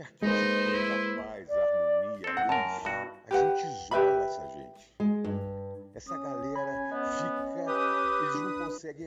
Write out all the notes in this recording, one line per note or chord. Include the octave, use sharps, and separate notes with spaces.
G#3 A#3 D#4 B4 C5
E4
D5
C4 A4
F#5
F#2 A#4 A5
G2 B2 F#4
G4 B4 F#5
G4 B4 E5 B5
G#3
G2
C#4 D#6
G#5 B5
B3 D#5
G4 B4 D#6
D4